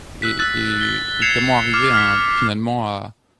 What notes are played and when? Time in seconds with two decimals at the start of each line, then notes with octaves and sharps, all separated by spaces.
0.22 E6 F#6 B6
0.39 E6 F#6 A6
0.81 A6 G7
1.21 G#6 C7 C#7 E7 F7 G7
1.73 D6 F6
1.94 F6 B6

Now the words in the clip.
et, comment arriver un- finalement à,